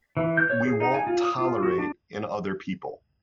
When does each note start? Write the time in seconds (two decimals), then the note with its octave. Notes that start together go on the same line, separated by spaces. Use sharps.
0.17 E3
0.37 G6
0.50 C#5
0.65 G#4
0.80 D#4
0.94 G#5
1.07 F4
1.24 D#6
1.38 F4
1.63 F#4
1.78 D4